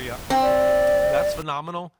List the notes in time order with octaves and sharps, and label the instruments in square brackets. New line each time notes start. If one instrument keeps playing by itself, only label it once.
[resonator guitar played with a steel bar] C4
[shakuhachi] D5